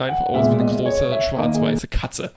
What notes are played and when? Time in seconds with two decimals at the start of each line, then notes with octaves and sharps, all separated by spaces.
0.09 F#5
0.34 A#2 G#3 B3 E5
0.59 D#5
0.86 C#5
1.12 E5
1.37 D#3 A#3 D#5
1.54 G#4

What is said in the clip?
einfach aus wie eine große schwarz-weiße Katze.